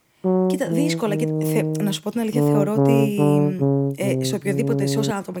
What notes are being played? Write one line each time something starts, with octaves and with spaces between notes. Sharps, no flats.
F#3
E3
D#3
D3
C#3
D3
C#3
C3
C#3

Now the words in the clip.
Κοίτα, δύσκολα. Κοίτα, θε, να σου πω την αλήθεια, θεωρώ ότι ε, σε οποιοδήποτε, σε όσα άτομα